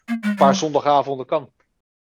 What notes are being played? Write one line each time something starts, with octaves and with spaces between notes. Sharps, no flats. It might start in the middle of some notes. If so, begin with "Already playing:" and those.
A#3
G#3
G3